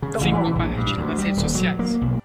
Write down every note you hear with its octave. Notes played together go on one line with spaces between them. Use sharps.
C#3
A1
E3
A#1
G2
D2
G3
D#1
F#3
A#3
B1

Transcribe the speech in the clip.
Então, Sim, vamos. compartilhe nas redes sociais.